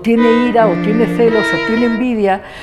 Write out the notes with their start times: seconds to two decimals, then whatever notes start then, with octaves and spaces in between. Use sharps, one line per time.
0.17 D#4 B4
0.55 F3 D4
1.28 E4 A#4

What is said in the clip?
tiene ira, o tiene celos, o tiene envidia,